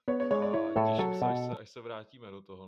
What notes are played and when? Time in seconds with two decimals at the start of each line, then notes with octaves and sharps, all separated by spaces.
0.08 B3 C#5
0.20 C#5
0.31 G#3 C#5
0.42 D5
0.53 E4 C#5
0.76 A2 A4
0.98 F#3 A4
1.22 B2